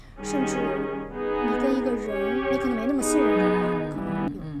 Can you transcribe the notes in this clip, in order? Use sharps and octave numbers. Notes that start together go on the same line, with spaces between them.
D#3 G3 C#4 G#4
B3 D#4 G#4
C#4 G4 C#5
B3 D#4 G#4
E3 G3 B3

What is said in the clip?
甚至你跟一个人，你可能没那么信任人吧，可能有，